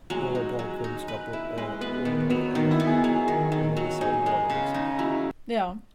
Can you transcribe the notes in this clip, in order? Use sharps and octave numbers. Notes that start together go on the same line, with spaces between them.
F#3 G#3
D#4
F#3
D#4
B4
E4
G#3 B4
B3 B4
D#3 B3
F#3 B3
D#3 D#4
E4
B3
G#4
F#3 G#4
D#3
D#3
F#3
D#4 G#4
G#3 G#4
C#3
D#4
F#3 E4